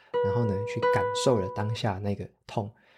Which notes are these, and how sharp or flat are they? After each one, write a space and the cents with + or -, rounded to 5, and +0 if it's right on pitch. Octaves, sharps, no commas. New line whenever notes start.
B4 -25
B4 +0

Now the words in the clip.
然后呢，去感受了当下那个痛，